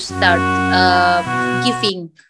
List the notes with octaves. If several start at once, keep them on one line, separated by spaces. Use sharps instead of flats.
F#2 F#4
E4
B2 F#4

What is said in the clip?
start uh, giving